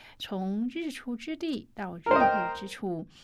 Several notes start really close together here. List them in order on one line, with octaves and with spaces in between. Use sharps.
A#4 C5 D#5 G5